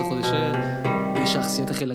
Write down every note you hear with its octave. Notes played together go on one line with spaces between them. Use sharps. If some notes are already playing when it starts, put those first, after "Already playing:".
Already playing: F3
B2
C3
D#3 G3
D#3 G3